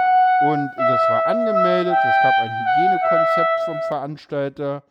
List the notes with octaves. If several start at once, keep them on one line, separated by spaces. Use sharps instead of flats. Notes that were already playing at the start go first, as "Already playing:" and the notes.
Already playing: F#5
E5
E5
G5
F#5
E5